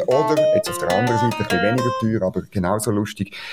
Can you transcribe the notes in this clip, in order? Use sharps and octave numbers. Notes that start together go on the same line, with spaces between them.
A3
D#5
F3
B3
D4
D#4
A#3
C5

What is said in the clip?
Oder, jetzt auf der anderen Seite ein bisschen weniger teuer, aber genauso lustig.